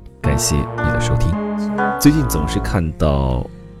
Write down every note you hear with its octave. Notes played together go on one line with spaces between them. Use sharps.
A#2 A3
D4
G#3 C6
B3 C#4
A1